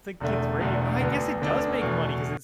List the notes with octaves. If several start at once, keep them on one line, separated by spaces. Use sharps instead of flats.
E1 E2 D3 A3
E1 E2 D3 A3
D2 D3 B3 D4
D2 D3 B3 D4
E2 B2 A3